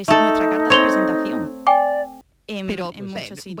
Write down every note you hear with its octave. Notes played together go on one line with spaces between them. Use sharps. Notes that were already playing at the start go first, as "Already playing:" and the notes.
A3 D#4 A4
C4 C#5 C6 F7 G7
D5 G5 G#5 D6